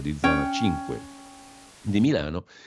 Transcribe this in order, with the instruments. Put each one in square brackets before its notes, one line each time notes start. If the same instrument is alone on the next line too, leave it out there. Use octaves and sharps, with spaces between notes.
[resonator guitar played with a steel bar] C#4 G5